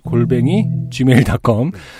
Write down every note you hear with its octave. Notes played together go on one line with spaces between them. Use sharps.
B2 E3